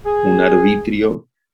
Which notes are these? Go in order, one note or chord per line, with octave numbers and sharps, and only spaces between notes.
G#4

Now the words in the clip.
un arbitrio